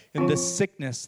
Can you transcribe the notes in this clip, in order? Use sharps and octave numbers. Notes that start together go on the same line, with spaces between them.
F3 C4 F4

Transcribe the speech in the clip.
and the sickness